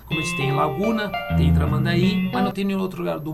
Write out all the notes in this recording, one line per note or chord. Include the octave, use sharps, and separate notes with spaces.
F3
G4
D5
F5
E2
C2
F#3
B3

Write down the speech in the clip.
Como eles têm Laguna, tem em Tramandaí, mas não tem em nenhum outro lugar do